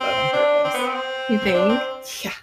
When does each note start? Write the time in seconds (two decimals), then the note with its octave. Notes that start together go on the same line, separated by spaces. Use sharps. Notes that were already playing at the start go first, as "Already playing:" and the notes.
Already playing: C4
0.33 D4
0.64 C4
0.74 B3
0.84 C4
1.54 D4
1.69 C4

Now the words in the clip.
that on purpose. You think? Yeah,